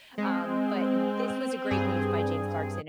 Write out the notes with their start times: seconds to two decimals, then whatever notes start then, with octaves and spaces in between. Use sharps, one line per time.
0.18 G#3 C4
1.71 G2 G#4